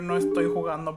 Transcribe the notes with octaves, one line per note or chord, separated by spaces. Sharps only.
G4
D4
G#4